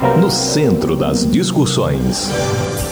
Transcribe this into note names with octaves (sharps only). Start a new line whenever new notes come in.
C3 F#3 A#3 B3 A#4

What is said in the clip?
no centro das discussões.